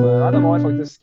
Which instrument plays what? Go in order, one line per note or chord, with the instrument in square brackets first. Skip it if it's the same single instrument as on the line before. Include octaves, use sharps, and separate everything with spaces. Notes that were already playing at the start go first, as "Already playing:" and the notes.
Already playing: [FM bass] B2 [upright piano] B4
[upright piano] D4